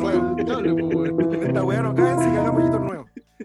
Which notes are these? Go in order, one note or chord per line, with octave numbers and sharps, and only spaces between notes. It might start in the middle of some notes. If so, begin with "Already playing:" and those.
Already playing: E2 E3 E4
E2 F4
E3
E3
E3
E3
C3
C3
E3 F4
E4
E2
D#4
C3
E4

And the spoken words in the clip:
cable, pues, weón. En esta weá no caen si cagamos hoyitos nuevos.